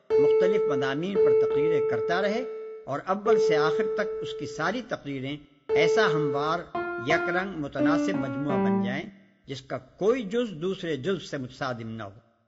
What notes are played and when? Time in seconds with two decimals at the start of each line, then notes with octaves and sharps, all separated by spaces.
0.10 A4
1.15 A4
1.50 A4
3.26 A4
5.69 A4
6.75 F4
7.10 F4
7.79 D4
8.14 C#4
8.49 G3